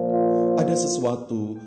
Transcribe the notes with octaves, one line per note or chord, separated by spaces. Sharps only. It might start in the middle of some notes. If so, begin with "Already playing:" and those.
Already playing: A#2 F3
F4
F4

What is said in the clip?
Ada sesuatu